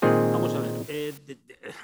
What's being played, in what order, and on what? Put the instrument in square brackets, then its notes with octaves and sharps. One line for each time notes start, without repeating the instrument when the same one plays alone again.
[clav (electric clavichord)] A#2 D#3 G#3 C4 G#4